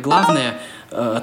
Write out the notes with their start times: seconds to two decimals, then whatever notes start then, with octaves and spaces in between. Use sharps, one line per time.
0.11 A4
0.17 G5
0.23 A#4
0.29 D#5